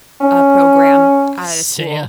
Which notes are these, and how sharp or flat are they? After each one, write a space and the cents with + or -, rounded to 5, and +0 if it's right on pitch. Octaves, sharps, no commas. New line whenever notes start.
C#4 +5